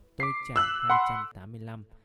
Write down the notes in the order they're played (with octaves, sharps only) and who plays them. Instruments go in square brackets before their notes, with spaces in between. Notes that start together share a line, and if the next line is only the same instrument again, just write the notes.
[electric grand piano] D6 B6 C7
[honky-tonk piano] E6 F#6
[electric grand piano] F#5 B5 C6